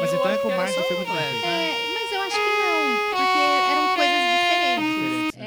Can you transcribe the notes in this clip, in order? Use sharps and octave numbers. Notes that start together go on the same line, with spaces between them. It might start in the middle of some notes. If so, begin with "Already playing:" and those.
Already playing: C#5
C5
A#4
G#4
F#4
F4
D#4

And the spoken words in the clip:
Mas então é que o marketing foi muito bem feito. É, mas eu acho que não, porque eram coisas diferentes. Diferentes, né?